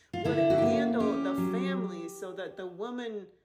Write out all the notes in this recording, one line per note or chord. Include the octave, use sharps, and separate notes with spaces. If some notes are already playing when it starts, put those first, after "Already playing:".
F4
D3 E4
F#4
G4
A#3 F#4
C#4 G4
F#3